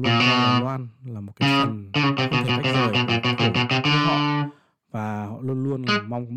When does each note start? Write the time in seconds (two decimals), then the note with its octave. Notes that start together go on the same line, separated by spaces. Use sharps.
0.06 A#2
0.20 B2
1.42 C#3
1.96 D3
2.03 C#3
2.18 C3
2.33 B2
2.49 B2
2.64 C3
2.74 C3
2.80 B2
2.95 B2
3.09 A#2
3.25 B2
3.40 A#2
3.56 B2
3.71 C3
3.85 D3
5.88 G#3